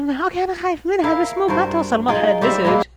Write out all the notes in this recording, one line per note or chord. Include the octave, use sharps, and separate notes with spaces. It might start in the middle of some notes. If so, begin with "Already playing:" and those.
E4 A#4 F5
G2 F#4 A#4 C5
D#4 F4 G#4 A#4
G3 G4 C5 E5
G#3 A#3 B3 E4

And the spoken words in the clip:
أوكي أنا خايف منها بس مو ما توصل مرحلة بسج.